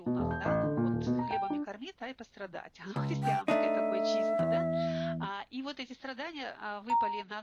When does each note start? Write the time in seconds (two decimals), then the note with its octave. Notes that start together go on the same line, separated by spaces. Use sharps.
0.06 B2
0.19 E1
0.31 G6
0.45 A1
0.63 D3
0.77 A#2
0.93 D#1
1.07 B2
1.19 A#5
1.31 G5
1.50 D4
2.96 C#2
3.23 G5
3.48 A3 D4 D#4 E5
4.39 E2
6.90 A#5